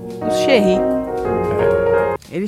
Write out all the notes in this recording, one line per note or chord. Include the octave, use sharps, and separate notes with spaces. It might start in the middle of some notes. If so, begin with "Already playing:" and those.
Already playing: A#2 F#3 A#3
D#4 F#4
D#4 F#4
C4 D#4
F#4 A#4
F#2 F3 A#3 G#4 C5
A#4 C#5
A#4
G#4 C5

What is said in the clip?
os cherry. É. Ele